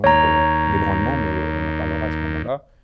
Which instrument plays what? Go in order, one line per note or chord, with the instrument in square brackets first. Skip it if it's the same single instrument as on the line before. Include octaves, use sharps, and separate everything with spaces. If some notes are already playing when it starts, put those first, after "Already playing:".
[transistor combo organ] D#2 [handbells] C#5 A#5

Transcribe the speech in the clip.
nombre euh, d'ébranlements, mais on en parlera à ce moment-là,